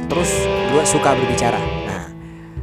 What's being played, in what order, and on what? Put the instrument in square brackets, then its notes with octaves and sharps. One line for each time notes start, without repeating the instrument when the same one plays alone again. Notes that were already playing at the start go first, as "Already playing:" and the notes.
[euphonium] G3 [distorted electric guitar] G#4 B4 [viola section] C5 G#5 [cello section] D5